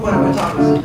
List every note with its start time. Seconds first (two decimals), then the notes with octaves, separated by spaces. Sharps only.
0.11 C#2 C#3 F#3 A3 C4
0.56 D3 F#3 A3 D4 F4